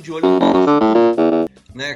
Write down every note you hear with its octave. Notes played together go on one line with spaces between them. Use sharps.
F#2
F#1
F#2
D3
A2
A#2
E2
E2